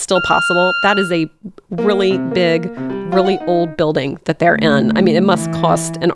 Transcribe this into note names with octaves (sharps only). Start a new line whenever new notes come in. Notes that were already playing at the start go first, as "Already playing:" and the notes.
F6
A#3
C3
A#3
C3
G3
F4
F#5
D#4
D2
E3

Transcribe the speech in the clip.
still possible. That is a really big, really old building that they're in. I mean, it must cost an